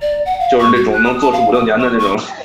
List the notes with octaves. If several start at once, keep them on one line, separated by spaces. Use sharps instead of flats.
D5
F#5
F5
C#6
F#4
F#6
D#6
A5
F5
D#6
C#6
C#6